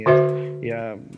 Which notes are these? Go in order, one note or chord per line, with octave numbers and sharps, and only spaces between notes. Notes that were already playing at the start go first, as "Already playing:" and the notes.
D3 F#4 C5 E5